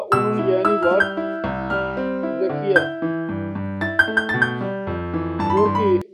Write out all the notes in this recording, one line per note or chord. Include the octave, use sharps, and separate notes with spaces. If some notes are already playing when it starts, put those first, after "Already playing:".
B2 E6
E4
E4 E6
F6
G3
G6
E4
C2
G3 F6
C4
E4
D3
E4 G6
E3
G2
G2
E4 A6
G6
A3
G6
B2 A6
G6
G3
F2
E3
G2 A5
B5
C6
G2
B5